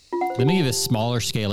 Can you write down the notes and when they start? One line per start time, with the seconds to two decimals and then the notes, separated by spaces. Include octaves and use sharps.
0.13 F4
0.21 F#5
0.30 C5
0.39 G4
0.47 A5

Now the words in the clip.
let me give a smaller scale